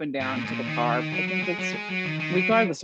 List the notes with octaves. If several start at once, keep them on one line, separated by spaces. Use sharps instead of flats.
G#2
A#2
G#2
A#2
D#3
F#3
F#3
G#3
F#3
G#3
F#3
D#3
D#3
F#3
F#3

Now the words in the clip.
and down to the car. I think that's regardless